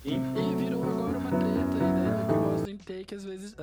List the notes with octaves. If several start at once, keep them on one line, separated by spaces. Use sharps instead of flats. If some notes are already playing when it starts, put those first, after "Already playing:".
C3
F#3 A3
C3
F#3 A3
F#2
F#3 B3 E4
F#2
F#3 B3 E4
A2
E3 A3 D#4 G4